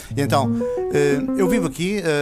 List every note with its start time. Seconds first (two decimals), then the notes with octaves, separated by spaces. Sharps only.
0.11 A2
0.26 A2
0.44 A#3
0.61 B4
0.77 F#4
0.94 F#4
1.12 C4
1.28 C4
1.46 B4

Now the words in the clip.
E então, uh, eu vivo aqui